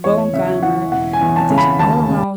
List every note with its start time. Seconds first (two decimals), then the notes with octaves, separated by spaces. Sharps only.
0.04 E2 C#5
0.33 C#3 E5
0.62 E3 F#5
0.91 E1 F#5
1.13 G#5
1.21 E2
1.36 A5
1.50 C#3
1.58 B5
1.79 D#2 A5
2.08 C#3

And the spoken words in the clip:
woonkamer. Het is allemaal